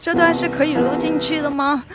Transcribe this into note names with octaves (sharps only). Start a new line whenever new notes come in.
C2 C3 E3 B3
C2 C3 E3 B3